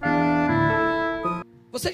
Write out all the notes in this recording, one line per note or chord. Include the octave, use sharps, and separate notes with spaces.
E2 D4 F5
D2 A2 E4
A4
F3 D#6